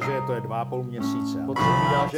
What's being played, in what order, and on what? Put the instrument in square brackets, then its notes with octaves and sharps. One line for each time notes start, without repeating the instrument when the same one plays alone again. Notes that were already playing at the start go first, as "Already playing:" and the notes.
[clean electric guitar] C2 D#5 A#5 [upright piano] D#6 C7
[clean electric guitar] A2 C#4
[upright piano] C2 F3 C#6 [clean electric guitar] F#2 D3 [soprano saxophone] B5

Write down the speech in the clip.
že to je dva půl měsíce. Po třetí znamená, dávce